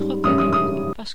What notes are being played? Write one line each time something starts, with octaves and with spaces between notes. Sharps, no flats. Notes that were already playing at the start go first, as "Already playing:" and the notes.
Already playing: G#2 G3 C#4
G#2 G3 C#4 D#6
D#6
D#6